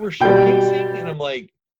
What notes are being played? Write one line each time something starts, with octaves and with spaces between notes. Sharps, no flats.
B2 G3 G5